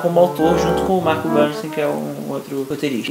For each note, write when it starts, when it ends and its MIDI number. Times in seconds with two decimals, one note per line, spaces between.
0.08 0.36 50
0.38 0.87 38
0.38 0.87 50
0.38 0.87 52
0.38 0.87 54
0.38 0.87 61
0.38 0.87 79
0.95 1.20 43
0.95 1.20 47
1.25 1.43 44
1.25 1.43 58
1.25 1.43 64
1.49 1.60 57
1.66 1.94 63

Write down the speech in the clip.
como autor junto com o Marco Bernstein, que é um outro roteirista.